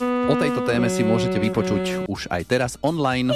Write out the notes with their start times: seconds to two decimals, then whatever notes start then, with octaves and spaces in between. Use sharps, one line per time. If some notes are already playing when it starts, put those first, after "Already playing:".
Already playing: B3
0.74 F#3
1.56 F#3